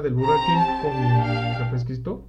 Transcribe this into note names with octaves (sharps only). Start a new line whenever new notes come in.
C4 G4 A#5
A5
D4 G4 A5
F5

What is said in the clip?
del Burger King con mi refresquito